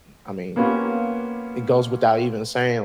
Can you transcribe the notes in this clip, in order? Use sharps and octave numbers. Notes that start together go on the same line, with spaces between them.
A#3 B3 C#4 F4 G4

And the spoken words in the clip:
I mean, it goes without even saying.